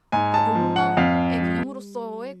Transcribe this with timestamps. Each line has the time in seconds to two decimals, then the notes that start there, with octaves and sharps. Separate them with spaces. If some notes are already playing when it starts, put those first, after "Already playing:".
0.12 G#2 G#5
0.34 A5
0.55 F3
0.76 F#5
0.97 F2 F5
1.40 F3